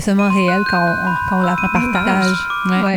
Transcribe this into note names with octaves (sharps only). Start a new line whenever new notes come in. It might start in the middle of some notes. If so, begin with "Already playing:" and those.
D#7
C6
F#6
G6
F#6
B5
E6
D#7
D7
F6
F6
D6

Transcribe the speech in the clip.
seulement réel quand on, quand on la partage. Ouais, ouais.